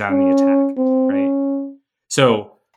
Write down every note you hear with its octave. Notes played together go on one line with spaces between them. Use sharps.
C#4
C4
C#4